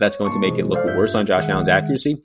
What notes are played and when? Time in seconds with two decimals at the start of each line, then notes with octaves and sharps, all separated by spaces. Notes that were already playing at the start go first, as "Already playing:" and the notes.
0.02 C#5
0.25 G2 A#3 D#4 A5 C6 C#6
0.45 B2 E3 F3 G#3
0.73 A4 C5 D5 F5
0.86 G2 F4 E5 G6
1.37 D#3 G#3 E5 F#5